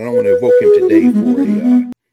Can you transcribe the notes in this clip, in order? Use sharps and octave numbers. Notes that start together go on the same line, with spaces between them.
B4
B4
B4
G#4
F#4
E4
B3
G#3
B3
C#4
G#3
B3